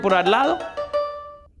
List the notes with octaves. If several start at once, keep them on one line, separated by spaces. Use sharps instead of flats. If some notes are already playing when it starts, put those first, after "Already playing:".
Already playing: C#4
F#5
F#3 G5
F#5
F#3 E5
D5
D5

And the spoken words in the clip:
por al lado.